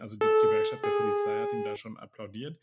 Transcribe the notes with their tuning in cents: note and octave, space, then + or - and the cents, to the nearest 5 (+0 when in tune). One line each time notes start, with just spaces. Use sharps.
A4 -20
G#4 -20